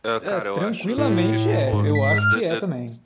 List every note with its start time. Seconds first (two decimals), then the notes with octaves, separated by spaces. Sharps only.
0.98 A2
1.73 G#2
1.95 B6
2.18 F6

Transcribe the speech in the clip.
É, cara, é, tranquilamente acho, é. Pô, eu acho que é também.